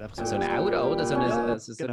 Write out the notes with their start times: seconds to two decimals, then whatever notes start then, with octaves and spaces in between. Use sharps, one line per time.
0.18 A#2 G5
0.29 G5
0.34 G3
0.50 A#2 G5
0.66 A#3
0.83 G3
0.99 A#2
1.15 C#4 G#5
1.31 A#2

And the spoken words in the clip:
Einfach so, ja, so eine Aura, oder? So eine, ja, also so genau.